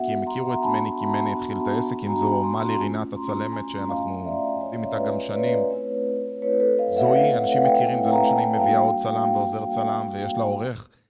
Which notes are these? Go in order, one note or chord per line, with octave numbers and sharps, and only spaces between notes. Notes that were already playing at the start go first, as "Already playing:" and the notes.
Already playing: B3 D4 F#4 E5 F#5
A#5 C6
B3 D4 F#4 A5 B5
B3 D4 F#4
B3 D4 F#4 G#5 A#5
A#5 C6
A3 C#4 F4
A#5 C6
A3 C#4 F4 G#5 A#5
D#5 F5
A3 C#4 F4 D5 E5
C#5 D#5
A3 C#4 F4 B4 C#5
D5
B4 C#5
A3 C4 E4
A3 C4 E4 B4 C#5
A4 B4
D#5 F5
E5 F#5
A3 C4 E4 D#5 F5
E5 F#5
F5 G5
A3 C4 E4 F#5 G#5
G#5 A#5
G5 A5
G3 A#3 D4 F#4 F5 G5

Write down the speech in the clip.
כי הם הכירו את מני, כי מני התחיל את העסק, אם זו מלי רינת הצלמת, שאנחנו עובדים איתה גם שנים. זוהי, אנשים מכירים, זה לא משנה אם מביאה עוד צלם ועוזר צלם ויש לה עורך,